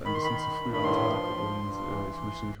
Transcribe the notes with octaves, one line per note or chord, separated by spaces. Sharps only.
D#3 B5
C6
B5
D#3
G2
B5
A2 C6
F3
F3
G2
E3
E3